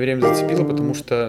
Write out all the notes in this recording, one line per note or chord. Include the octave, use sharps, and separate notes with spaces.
D#3 G4 A#4 F5
D3